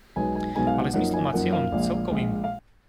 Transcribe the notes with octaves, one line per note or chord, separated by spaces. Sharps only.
B1 B2 G#3 B3 D#4 G#5
G#5
B1 B2 G#3 B3 D#4 G#5
F5
F#5
F#2 F3 A#3 D#4 F#5
G#5
F#2 F3 A#3 D#4 F#5
F5
A#1 A#2 G#3
A#1 A#2 G#3
F5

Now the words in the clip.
Ale zmyslom a cieľom celkovým, e,